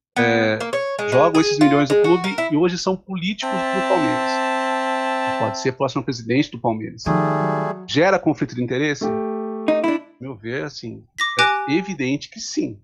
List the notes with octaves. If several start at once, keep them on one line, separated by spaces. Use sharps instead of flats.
B3
A#3
C#5
G#3
G#3
G#4
F4
G#3
F#4
A#4
E4
C4 E5 A5
D#3 F3 G3 A3 G#4
F#3
A3 G4
D#4
D4 E4
D6 A#6 B6
G4 G#5 D6 F#6 A#6 D7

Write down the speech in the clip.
é, jogam esses milhões no clube e hoje são políticos do Palmeiras. Pode ser próximo presidente do Palmeiras. Gera conflito de interesse? Meu ver, assim, é evidente que sim.